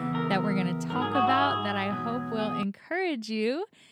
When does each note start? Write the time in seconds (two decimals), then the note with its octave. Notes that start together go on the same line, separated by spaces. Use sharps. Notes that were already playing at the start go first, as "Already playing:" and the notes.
Already playing: E2 C#3 E3
0.15 A#4
0.90 G#2 F#3 A#4
1.02 G#4
1.15 F#4
1.27 E4
1.40 G#4
1.89 E2 B2 F#3
2.39 G#4